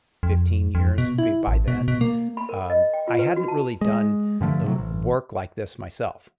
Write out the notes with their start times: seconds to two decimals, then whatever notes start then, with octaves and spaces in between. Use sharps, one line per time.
0.23 F2
0.75 F2
0.98 B2
1.18 E4
1.47 A1
1.68 B2
1.88 B2
2.01 A#3
2.37 B5
2.49 A#4
2.70 D#5
2.93 G5
3.08 F4
3.19 B4
3.36 F#4
3.48 A5
3.81 G#3
4.41 G2 D3 F3 A3
4.64 C3 D#3 F#3
4.78 A1